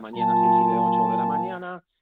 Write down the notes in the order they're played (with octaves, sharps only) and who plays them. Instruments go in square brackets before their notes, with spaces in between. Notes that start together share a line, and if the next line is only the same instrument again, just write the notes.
[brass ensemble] A#2 F#3 A#3 F4 G#5 A5